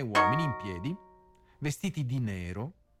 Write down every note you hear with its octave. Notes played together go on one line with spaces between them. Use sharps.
F#3 D#4 A#4 C#6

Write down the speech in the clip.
uomini in piedi, vestiti di nero